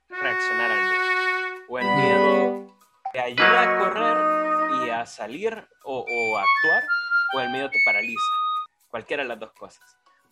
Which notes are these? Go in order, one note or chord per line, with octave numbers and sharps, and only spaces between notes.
F#4
G3 B3 B5
F#3 A#3 F#4 B4 D#5 E6
D#4 D#6
D7
C#6
A6
F6
F6
G5
C#7
D#7
D#6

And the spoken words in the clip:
reaccionar al miedo. O el miedo te ayuda a correr y a salir o, o a actuar, o el miedo te paraliza. Cualquiera de las dos cosas.